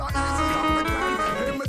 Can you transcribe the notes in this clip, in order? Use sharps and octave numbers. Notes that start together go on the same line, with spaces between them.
E3 C#4
D#4
G#2
D#4
A3 E4
F#4
G#2 D#5
C#5